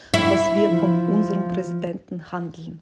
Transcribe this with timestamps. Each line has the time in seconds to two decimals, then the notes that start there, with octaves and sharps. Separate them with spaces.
0.14 E4
0.70 F3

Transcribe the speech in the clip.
was wir von unserem Präsidenten handeln.